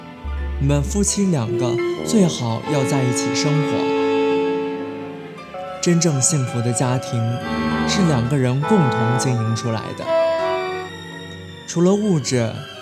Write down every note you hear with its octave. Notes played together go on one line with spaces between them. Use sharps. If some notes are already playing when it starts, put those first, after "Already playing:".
C#2
F4
D#2
C#4 A4
C#5 F#5 E6
D#2 A3 G4
A2 E3 A4 B4
G4
E4 E5
F#4 D6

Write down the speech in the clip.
你们夫妻两个最好要在一起生活。真正幸福的家庭，是两个人共同经营出来的。除了物质、